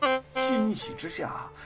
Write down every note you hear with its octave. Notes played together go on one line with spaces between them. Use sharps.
D4
C4
C4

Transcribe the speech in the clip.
欣喜之下，